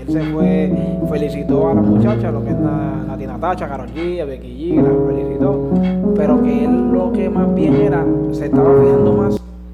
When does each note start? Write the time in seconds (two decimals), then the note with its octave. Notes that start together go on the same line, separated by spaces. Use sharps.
0.08 D#3
0.40 F#3
0.71 E3
1.02 E3
1.49 C#3
1.72 G#2
1.86 G#2
1.96 A#2
2.49 E3
2.59 D#3
4.71 D#3
4.77 C#3
5.40 C#3
5.71 F#3
6.03 G#3
6.27 B3
6.34 A#3
6.65 B3
6.89 A#3
7.12 G#3
7.36 F#3
7.59 D#3
7.68 C#3
7.78 D#3
8.06 D#3
8.53 C#3
8.66 C#3
8.77 B2
9.00 G#2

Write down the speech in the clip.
Él se fue, felicitó a las muchachas, lo que es Nati Natacha, Karol G, Becky G, que las felicitó. Pero que él lo que más bien era, se estaba fijando más